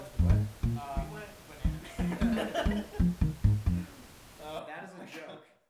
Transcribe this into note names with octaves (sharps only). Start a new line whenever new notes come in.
F2
G#2
A#2
D#3
D#3
F3
A#3
G#3
G#3
F3
D#3
G#2
F2